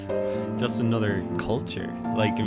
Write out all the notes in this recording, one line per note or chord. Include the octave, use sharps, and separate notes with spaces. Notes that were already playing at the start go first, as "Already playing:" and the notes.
Already playing: G2
G3 C5 D#5
A2
A#3
A2
F2
F2
F2
A#3
A#2 F5 A5
F5 A5
A#2